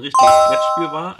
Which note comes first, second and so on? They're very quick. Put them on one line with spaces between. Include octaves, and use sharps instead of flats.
C6 G5 D#5 E6